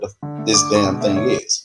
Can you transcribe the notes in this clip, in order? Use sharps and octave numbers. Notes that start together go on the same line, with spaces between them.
D3
A3
D3 D6
D6
G#3
C#6
B2
A3 E5
D3 C#5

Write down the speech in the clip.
the, this damn thing is.